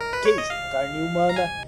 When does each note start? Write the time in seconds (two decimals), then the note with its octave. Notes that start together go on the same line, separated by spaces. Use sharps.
0.01 A#4
0.13 B4
0.25 C#5
0.38 D#5
0.50 F5
1.29 A#5
1.36 G#5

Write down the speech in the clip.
queijo, carne humana